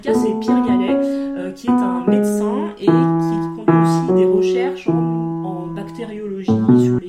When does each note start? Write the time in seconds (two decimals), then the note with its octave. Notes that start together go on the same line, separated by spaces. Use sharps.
0.07 A3
0.14 B3
0.21 A3
0.48 B3
0.68 B3
0.88 C#4
1.68 B3
2.07 G#3
2.87 E3
3.68 E3
4.08 F#3
4.88 E3
6.48 A2
6.68 B2